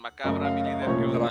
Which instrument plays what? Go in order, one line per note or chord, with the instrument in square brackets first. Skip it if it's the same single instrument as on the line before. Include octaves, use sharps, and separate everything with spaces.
[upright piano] F#2 C#3 A3 D#5
F5
D#5
C5
C2 A#2 F3 A3 C#4 C#5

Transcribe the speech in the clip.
macabra, mi líder, ¿qué onda?